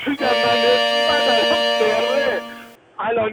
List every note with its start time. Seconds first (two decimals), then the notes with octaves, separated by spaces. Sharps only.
0.19 A#3 D5